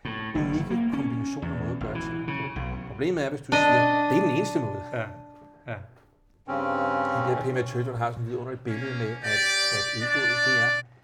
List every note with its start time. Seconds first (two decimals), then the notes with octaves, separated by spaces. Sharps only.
0.05 A2
0.35 F#1
0.70 A#3
0.93 C#4
1.42 E2
1.81 G#1
1.95 E3
2.27 C#3
2.56 B1
3.52 D4 D#5
6.48 G2 C#3 C4 C#4
8.69 A#3 C#4
9.24 G4 D5
10.02 D4 D5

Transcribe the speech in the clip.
unikke kombination af måde at gøre tingene på. Problemet er, hvis du siger, det er den eneste måde. Ja. Ja. Den der Pema Churchill har sådan et vidunderligt billede med, at, at egoet, det er,